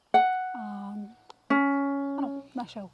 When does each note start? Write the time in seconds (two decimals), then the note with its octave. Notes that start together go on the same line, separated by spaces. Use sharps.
0.14 F#5
1.50 C#4